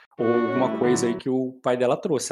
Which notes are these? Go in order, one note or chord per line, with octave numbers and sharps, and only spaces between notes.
B3 F#4
D4
C#4
G3
A3 E4
G3
D3
F#3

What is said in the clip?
ou alguma coisa aí que o pai dela trouxe.